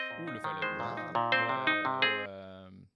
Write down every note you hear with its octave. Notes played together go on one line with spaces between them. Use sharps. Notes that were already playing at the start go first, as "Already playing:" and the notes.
Already playing: C4 D#5
A#2
D#4
D#3
G#3 C5
A#2
D#4
A#2
C4 C5
C3
D#4
C3
C4 G#4